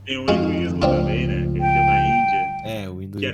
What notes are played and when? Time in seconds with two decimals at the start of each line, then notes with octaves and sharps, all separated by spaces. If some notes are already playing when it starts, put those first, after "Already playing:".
0.28 F2 G#3 F4 F#4
0.82 C#2 F3 A3 C4 D4 F4
1.60 G5